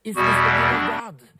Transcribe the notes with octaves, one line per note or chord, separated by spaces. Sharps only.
E2 B2 G3 F#4
D4